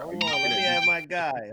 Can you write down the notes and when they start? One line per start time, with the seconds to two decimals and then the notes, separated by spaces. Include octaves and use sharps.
0.22 A#5
0.27 A#4
0.33 G5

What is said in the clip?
Are hold on, let me have my guy.